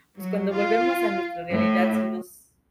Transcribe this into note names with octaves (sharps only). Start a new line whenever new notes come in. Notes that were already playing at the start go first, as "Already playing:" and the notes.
F#3
F4
A2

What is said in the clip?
pues cuando volvemos a nuestra realidad, sí nos,